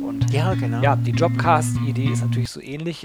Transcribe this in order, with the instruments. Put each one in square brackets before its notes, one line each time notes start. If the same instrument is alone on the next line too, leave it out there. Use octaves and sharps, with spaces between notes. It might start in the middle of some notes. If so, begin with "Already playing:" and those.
Already playing: [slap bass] C#4
A#2
A#2 C#4
A#2
A#2 C4
A#2 B3
A#2
A#2